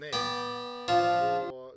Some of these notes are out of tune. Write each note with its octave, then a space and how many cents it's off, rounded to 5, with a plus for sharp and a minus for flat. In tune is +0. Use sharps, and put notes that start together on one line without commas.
B3 -20 D5 +0 G5 +0
F3 +0 D4 -25 F4 +0